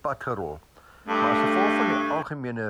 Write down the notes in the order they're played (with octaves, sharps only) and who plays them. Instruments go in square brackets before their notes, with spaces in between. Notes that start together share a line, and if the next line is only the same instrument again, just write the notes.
[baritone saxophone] G2 [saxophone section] A3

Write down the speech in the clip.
pad gerol. Maar as gevolg van die algemene